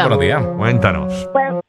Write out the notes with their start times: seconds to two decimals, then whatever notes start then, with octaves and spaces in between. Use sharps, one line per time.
0.02 C#3
0.38 F3
0.56 F#3
1.44 F3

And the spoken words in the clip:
buenos días. Cuéntanos. Pues